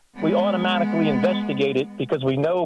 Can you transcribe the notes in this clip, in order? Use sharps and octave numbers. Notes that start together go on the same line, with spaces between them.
G#3 B3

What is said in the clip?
we automatically investigate it because we know